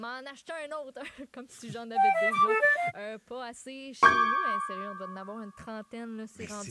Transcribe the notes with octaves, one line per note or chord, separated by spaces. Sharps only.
G5
E5
D6
A4
D5
F5
C#6 D6 G6 G#6